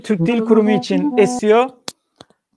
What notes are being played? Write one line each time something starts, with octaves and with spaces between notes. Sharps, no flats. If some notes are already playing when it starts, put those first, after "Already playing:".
E3
A#3
A3
A#3
B3
C#4
D4
B3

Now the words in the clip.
Türk Dil Kurumu için SEO